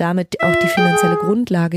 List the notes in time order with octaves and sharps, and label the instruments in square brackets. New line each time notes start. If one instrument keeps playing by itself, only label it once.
[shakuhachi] F4 [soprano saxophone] E5
[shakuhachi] G#4 [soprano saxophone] G5
[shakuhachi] G#4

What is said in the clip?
damit auch die finanzielle Grundlage